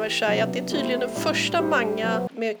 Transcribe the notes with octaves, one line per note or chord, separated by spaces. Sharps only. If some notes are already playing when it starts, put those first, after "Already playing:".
Already playing: E3 A3 E4 G4 B4
C3 F#3 B3 D4
B2 A3 E4 G4 C5
A2 G3 D4
G3 D4 G4 C5
F#3 B3 F#4 C5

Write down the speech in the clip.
Versailles att det är tydligen den första manga med